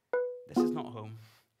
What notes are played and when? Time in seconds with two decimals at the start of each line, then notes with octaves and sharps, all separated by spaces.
0.13 B4
0.56 B3 F4 G#4